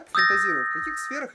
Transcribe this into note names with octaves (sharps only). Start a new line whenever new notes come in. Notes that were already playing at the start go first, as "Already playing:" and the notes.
D#6 E6 G6 A6 A#6